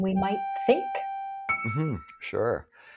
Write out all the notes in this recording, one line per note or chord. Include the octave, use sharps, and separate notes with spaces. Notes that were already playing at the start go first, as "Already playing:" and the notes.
G5
E6 C#7